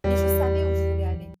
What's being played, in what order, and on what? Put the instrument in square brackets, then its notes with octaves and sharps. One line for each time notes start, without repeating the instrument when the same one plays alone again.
[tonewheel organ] E2 [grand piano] G3